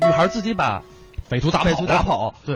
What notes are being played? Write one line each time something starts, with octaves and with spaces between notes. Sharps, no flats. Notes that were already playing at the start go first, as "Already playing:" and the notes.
F#4 E5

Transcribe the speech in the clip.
女孩自己把匪徒打跑匪徒打跑，对。